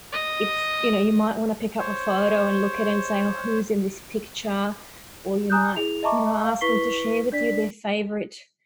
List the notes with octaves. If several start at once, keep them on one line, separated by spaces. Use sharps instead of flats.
D#5
C5 C#5
G#5 A#5 D#6 F#6 G6
E4 G#4 F7
D#5 E5 A5 A#5 C#6 D6
F5
E4 B4 C#6 B6 C7 G7
D4 D5 B6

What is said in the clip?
it's, you know, you might want to pick up a photo and look at it and say, oh, who's in this picture? Or you might, you know, ask them to share with you their favorite